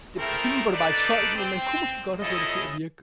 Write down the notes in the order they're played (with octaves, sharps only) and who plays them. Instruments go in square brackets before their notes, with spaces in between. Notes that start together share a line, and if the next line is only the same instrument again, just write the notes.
[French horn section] A3 C4 E4 G4 G#4 A#4
D4 D#4 A4 B4 D5
C4
C#3 F3 E4 A4 D#5